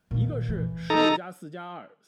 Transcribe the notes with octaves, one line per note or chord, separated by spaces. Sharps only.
A#2 D#3
E3
D#4 A4 A#5